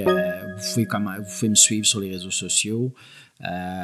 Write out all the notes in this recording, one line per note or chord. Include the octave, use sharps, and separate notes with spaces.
F#3 D#5 G#6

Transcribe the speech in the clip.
vous, pouvez comment, vous pouvez me suivre sur les réseaux sociaux.